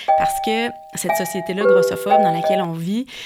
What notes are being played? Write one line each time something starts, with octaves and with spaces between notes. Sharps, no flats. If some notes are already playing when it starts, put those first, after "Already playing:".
D#5 G5
E5 G#5
G4 B4
D#5 G5
D#5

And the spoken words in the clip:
parce que cette société-là grossophobe dans laquelle on vit,